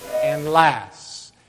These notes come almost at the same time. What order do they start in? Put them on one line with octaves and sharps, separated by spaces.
B4 F5 D5 D#5 F#5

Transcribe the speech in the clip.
and lasts